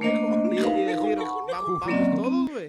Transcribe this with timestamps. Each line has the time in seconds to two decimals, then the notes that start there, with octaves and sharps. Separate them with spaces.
0.01 A3 A#3 D4 C5 D#5
0.60 D#4 A#4 B4 F5
1.17 F#5 A5 B5 C#6
1.51 D6
1.88 F#3 A#3 C4 C#4 D5 D#5
2.24 C4